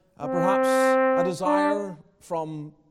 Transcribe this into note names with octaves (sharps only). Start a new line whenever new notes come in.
C4
D4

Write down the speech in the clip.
uh, perhaps a desire from